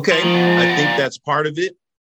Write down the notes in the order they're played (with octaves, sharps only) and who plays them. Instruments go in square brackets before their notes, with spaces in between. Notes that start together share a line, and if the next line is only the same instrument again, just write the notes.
[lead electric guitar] F3
[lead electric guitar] D#3 [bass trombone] F3
[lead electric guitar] B2
G#2
A#2
B2
A#2